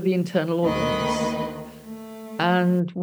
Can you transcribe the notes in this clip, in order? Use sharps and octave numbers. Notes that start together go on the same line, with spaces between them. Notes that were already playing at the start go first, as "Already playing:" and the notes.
D2 D#3 A#3 B4 D#5 B5
A3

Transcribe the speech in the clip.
the internal organs. And